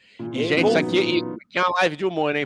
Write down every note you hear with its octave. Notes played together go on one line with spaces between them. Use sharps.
A#2
F#3 B3 D#4
A#2